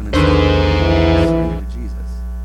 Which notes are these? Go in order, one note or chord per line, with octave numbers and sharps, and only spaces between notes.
E2 D3 D#3 G#4 B4 C5
E3